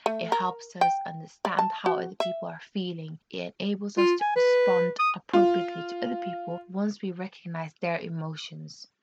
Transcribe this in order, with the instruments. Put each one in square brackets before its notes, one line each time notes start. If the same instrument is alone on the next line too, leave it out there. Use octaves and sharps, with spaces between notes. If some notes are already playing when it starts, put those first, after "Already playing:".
[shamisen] A3
A#4
G5
D5
A5
F#4
E5
[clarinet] F4
G#5
B4
D#6
[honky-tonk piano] F4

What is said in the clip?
It helps us understand how other people are feeling. It enables us to respond appropriately to other people once we recognize their emotions.